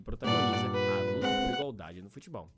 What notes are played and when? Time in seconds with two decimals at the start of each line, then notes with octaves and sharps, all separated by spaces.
0.24 G2 A#2 B3 D5 F#5
0.74 B4
1.22 G#3 C4 F#5